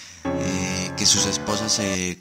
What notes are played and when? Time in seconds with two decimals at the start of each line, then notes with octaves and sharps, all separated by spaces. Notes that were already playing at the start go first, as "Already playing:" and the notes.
0.25 F2 C#3 C#5
1.17 D2 D3 B4
1.48 D5
1.79 D5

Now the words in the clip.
eh, que sus esposas se